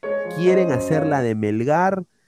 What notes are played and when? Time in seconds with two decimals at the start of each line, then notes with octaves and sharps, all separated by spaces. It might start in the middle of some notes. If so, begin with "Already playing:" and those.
0.03 G#3 C#5
0.25 F3
0.47 C#4 C5 D#5
0.68 F#2
0.91 G#3 C#5 F5